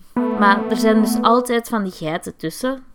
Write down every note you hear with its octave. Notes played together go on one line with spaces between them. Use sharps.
A3 B3